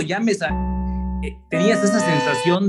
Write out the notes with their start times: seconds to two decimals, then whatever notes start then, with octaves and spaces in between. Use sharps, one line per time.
0.49 C2 F#3 A5
1.53 C4 D#5
1.99 B4 A5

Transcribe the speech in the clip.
ya me, eh, tenías esa sensación